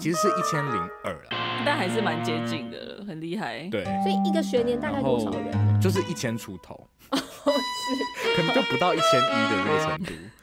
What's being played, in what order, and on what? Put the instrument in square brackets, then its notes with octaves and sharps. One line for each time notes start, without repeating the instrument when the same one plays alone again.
[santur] D#5
A3
D5
A#4
G#4
[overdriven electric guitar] A#2 C5
[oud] G3
D2
A#3
G#2
B4
[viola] B5
A#4
E5
C#4
D#3